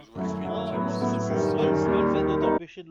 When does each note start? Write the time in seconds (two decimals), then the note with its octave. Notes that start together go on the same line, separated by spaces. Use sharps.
0.15 F#2 F#3 A3 E4
0.44 F#2 F#3 A3 E4
0.72 A2 F#3 B3 E4
1.00 A2 F#3 B3 E4
1.29 F#2 D#3 G3
1.57 F#2 D#3 G3
1.85 D#2 D#3 G3
2.13 D#2 D#3 G3
2.42 D#3 G3 B3 D#4